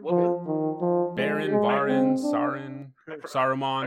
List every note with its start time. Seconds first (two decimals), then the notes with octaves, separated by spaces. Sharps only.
0.10 F3
0.46 D#3
0.81 F3
1.17 G#3
1.52 G#3
1.88 C4
2.23 D4